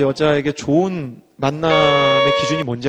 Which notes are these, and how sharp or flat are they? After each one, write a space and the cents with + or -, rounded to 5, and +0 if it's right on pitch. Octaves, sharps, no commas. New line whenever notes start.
A#4 +0 C#5 +20